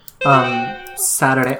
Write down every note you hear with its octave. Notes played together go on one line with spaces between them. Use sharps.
C5
F#4
G5